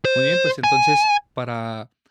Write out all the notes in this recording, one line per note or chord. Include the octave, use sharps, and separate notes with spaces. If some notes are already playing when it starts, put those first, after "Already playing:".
C5
G#5